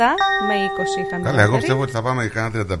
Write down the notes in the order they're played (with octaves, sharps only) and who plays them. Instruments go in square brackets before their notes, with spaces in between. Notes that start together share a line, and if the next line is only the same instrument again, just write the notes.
[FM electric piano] G4 A#6